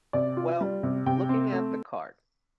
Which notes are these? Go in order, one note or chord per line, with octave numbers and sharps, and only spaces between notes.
C3 D5
F4
G3
C3
C3 G5
C4
A3